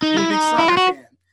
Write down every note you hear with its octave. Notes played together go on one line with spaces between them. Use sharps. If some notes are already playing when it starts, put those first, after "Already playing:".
D#4
E4
D#4
E4
F4
F#4